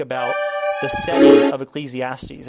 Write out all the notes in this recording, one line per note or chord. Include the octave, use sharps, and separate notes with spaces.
D5 G5
G#5
C#4 D#4 F4 G#4 A4 C#5